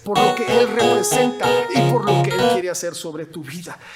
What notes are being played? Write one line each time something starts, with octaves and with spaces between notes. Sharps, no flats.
D#3 F#3 B3 F#4
B2 G#3 B3
A#2 G#3 B3 G#4
D#3 G#3 B3
B2 G#3 B3 A#4
C#3 F3 G#3
C#3 F3 G#3
A#4
B2 A#3 B4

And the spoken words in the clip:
por lo que Él representa y por lo que Él quiere hacer sobre tu vida.